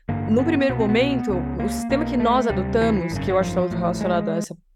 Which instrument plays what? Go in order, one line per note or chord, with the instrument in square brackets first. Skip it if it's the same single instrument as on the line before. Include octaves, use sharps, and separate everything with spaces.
[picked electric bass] A1 G2 D3 A#3
B3
C2 B2 B3
C4
B3
B3
C#2 C#3
A#3
B1 B2 A#3
A3
D2 C3 G3
E3
G#1 F#2 C#3
F#3
F3
A1 A2
G#3